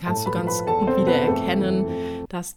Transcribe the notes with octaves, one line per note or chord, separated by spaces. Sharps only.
A2 A4 A5
B4 B5
F3
B4 B5
E2 A4 A5
C4 C5
B2
B3 B4
F2 A3 A4
E3
F2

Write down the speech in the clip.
kannst du ganz gut wieder erkennen, dass